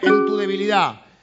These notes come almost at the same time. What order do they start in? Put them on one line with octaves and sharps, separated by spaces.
F#4 C#4 G#4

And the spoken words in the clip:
en tu debilidad.